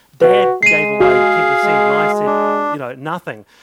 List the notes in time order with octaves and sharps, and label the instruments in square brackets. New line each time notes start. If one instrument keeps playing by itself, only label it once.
[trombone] F#4 [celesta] B4
[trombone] G#3 [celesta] C7 D#7
[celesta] F#4 [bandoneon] G#4 F5
[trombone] G#3
[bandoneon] D4